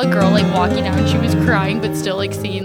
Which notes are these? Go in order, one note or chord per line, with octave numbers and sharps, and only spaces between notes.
F3 C4
F3 A#3
D#2 G3
F2 G#3
F2 C4
D4
D3 C4
F2 A#3
D#3 G#3
D#3 G3
D#2
D#3
D#2
G#2
G#2